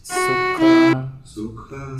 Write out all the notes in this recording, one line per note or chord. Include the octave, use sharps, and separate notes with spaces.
F#4
E4